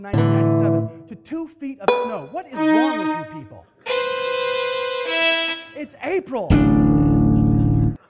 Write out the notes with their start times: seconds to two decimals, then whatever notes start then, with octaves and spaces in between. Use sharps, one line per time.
0.13 A2 D3 E3
1.88 B4
2.56 D#4
3.86 B4 C5
5.07 E4 E5
6.50 D1 A1 C#4 D4